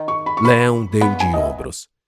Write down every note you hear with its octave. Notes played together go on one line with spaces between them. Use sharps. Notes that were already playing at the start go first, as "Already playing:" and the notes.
Already playing: D#3
C#6
B5
C#6
B5
B3 B5
G#5
D#5
E5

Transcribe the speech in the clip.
Leão deu de ombros.